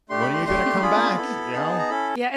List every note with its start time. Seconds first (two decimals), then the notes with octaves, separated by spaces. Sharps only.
0.09 A3 D4 G4 C6
0.21 B5
0.33 C6
0.45 A3 D4 G4 C6
0.82 D4 F4 G#4 B5
1.17 B3 E4 A4
1.53 B3 D#4 G#4 A5
1.79 A#5
1.89 C#4 E4 A4 B5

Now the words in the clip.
When are you gonna come back?" You know, Yeah,